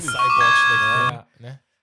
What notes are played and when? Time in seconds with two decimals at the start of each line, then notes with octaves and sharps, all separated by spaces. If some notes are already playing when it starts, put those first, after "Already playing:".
0.08 F6
0.19 C#6
0.30 D6
0.41 G#6